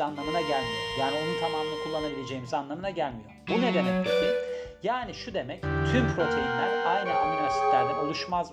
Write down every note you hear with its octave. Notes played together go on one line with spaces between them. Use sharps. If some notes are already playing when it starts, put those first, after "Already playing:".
A#4 C6
F#3
C#5
B4 D5
E2 D3 G4
A#3 A#4 F#5 G5 C6
C5
G#4 C#5 G5